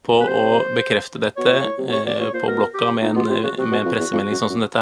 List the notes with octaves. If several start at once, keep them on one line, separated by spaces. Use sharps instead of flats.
B2 B4
C3 C5
B2 C#5
B2
A#2
A2
C3
B2
C3 C#5
B2 D5
A#2 C#5
A#2 C5
B2 A#4
G4
A#2 D#4
B2 F4
C3 F4
C#3 F#4
C3 F#4
B2
F2
E2
F2
F#2
F#2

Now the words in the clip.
på å bekrefte dette eh, på blokka med en, med en pressemelding sånn som dette